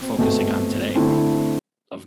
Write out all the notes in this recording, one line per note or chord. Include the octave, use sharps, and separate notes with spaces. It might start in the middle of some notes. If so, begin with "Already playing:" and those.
Already playing: B2 C4
B2 A3 C4
D3 A3 C4 E4